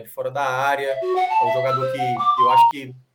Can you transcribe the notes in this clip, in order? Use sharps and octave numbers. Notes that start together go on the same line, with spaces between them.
E5
F#4
F#5
A5
E5
E6
C5
F#5
D6
C6
A#5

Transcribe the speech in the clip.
De fora da área. É um jogador que, que eu acho que